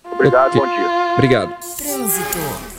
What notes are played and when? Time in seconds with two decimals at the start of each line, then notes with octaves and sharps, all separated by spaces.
0.08 F4
1.89 G4
2.19 G#4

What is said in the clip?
Obrigado, okay. bom dia. Obrigado. Trânsito.